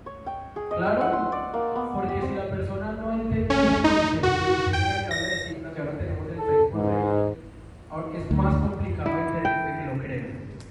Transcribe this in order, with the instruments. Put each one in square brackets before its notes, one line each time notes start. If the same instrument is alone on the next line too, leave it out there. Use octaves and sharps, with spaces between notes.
[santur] C#5
G5
G#4
D#5
E6
F#5
C6
D5
A#3
B3
G4
C4
[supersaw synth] C#4
D#4
F#4
G5
A#6
[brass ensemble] A4
G#2
[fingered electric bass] D2
[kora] E4
G5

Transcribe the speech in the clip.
¿Claro? Porque si la persona no entendió ese concepto y usted llega y habla de cifras y ahora tenemos el 6 por 6, es más complicado de que, lo crea.